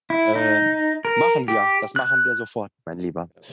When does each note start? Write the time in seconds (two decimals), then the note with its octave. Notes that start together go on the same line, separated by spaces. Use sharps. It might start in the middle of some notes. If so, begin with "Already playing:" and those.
0.10 E4
0.35 D#4
1.05 A#4
1.48 G4
1.96 F#6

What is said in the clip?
Äh, machen wir, das machen wir sofort, mein Lieber.